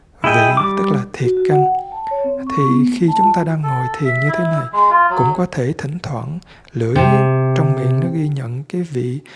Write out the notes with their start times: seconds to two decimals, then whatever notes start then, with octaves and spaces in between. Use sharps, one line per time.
0.24 E4 G#4 D#5 G5
0.57 G3 D6
1.20 F#4
1.37 F#4
1.50 F#5
1.75 G5
1.92 A5
2.11 C#5
2.24 C4
2.47 C#6
2.65 B3
2.86 A3
3.08 A5
3.24 F4
3.63 A4
4.05 E5
4.29 E4
4.73 G#3
4.91 F4
5.10 F#3
6.95 C3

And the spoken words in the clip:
vị tức là thiệt căn. Thì khi chúng ta đang ngồi thiền như thế này cũng có thể thỉnh thoảng lưỡi trong miệng nó ghi nhận cái vị